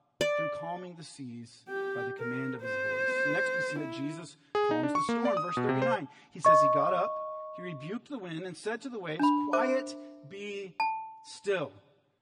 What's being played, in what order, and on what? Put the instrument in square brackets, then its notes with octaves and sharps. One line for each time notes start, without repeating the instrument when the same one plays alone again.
[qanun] D5
[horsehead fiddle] G4 G5
A#4
C5
E4
[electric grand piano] G#4
D#4
D4
C#6
A#3
D5
D#6
B2
C3
C5
[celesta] D#5 C#6
[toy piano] D4 B5
A#4 C5 E5 D6
A5